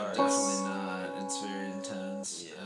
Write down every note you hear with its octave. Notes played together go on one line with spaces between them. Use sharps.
C#4 B4 C#6